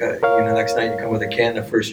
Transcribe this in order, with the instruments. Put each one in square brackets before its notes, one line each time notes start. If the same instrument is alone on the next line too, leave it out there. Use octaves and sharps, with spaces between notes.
[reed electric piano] A#4 C#5 F5